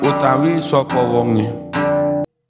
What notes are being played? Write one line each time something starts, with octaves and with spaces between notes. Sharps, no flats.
F2 D3 G3
F2 D3 G3
F2 D3 G3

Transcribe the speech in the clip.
utawi sapa wonge?